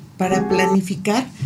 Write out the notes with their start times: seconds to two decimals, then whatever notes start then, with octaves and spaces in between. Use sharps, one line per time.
0.23 G4
0.31 E3 G#3 C4 F#4 G#4
0.50 G4 A4